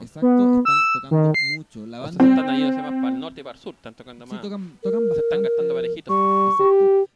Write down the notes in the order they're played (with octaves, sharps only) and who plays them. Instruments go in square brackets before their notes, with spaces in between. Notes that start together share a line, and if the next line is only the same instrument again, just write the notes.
[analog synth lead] B3
E6
D#3
C7
[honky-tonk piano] C4
[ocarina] A#4
[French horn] G3 [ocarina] C#6
[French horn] G4